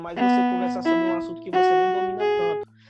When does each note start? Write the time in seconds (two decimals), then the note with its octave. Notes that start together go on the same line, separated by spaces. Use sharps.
0.17 B3
0.85 E4
1.53 F#4
2.21 G#4